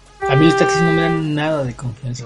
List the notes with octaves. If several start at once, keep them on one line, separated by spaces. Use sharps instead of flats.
G4